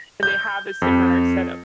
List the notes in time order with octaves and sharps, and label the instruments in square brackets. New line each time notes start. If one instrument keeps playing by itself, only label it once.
[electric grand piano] G6
F2